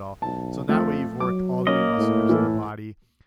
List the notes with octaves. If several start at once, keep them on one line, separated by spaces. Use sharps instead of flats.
B1 A5
F2 F3 A3
F#3 D6
A#3 C#4 D#5
A2
E3 E4 A4